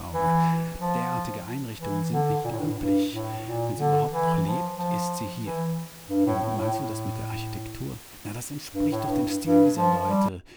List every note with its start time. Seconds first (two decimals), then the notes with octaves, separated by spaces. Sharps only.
0.12 E3
0.79 F3
1.78 E3
2.11 D3
2.44 A#2
2.52 A2
2.59 G2
2.67 A2
2.78 G2
3.11 A2
3.44 A#2
3.76 D3
4.10 E3
4.43 F3
4.76 F3
5.43 E3
6.09 G2
6.26 A2
6.42 A2
6.58 A2
6.75 A2
8.74 G2
8.91 A2
9.07 G2
9.23 G2
9.40 G2
9.74 F3
10.07 G3